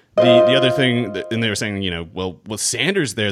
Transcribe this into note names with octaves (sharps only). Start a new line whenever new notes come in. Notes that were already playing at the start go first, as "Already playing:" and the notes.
F4 C5 D#5